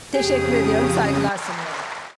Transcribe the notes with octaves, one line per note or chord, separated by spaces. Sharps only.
F2 C#3 G4 G#4 D#6